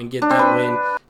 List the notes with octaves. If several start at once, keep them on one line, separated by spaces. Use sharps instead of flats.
D4
C4
B4